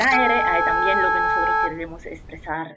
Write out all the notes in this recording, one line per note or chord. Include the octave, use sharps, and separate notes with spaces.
A4 G#5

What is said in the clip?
aire hay también lo que nosotros queremos expresar